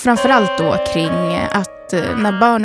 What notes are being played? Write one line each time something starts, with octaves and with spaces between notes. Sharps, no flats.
C4 C#5
C4 D5
C#4 D#5
A#3
B3
A#3